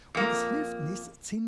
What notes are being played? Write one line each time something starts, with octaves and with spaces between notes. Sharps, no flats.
F2 A#3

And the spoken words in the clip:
Und es hilft nichts, 10